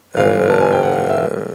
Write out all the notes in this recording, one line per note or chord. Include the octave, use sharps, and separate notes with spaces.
G#2 E3 G#3 F5
A5
G#5
G5
F#5
F5
E5